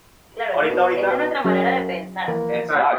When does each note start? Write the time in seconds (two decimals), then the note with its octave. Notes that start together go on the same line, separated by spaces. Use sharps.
0.69 B2
1.45 F#2 F#3 C#4 G#4
2.28 E3 F3 A#3 B4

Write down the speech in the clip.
Claro, Ahorita, es nuestra manera de pensar. Exacto.